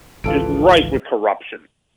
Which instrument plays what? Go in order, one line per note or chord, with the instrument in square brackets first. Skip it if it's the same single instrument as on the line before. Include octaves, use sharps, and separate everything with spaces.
[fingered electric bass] G#1 C#2 E3 [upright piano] F4 A4 D7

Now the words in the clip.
it is rife with corruption,